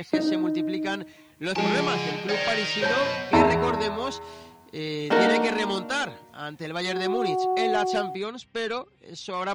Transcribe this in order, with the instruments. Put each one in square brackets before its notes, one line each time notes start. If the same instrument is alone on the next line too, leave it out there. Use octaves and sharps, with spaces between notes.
[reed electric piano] D#4
[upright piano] F3 G#3 D7 [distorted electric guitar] F#5 A5 [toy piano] G#5
[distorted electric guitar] D#4 A#4 [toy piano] D5 G5
[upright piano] F#1 G6 [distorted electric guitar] B2 [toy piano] C#5 A5
[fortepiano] E2 E4 A5 A#5
[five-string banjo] A#3 D4 D#4 F#4 A#4
[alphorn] F#4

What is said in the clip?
es que se multiplican los problemas del club parisino que recordemos eh, tiene que remontar ante el Bayern de Múnich en la Champions, pero eso ahora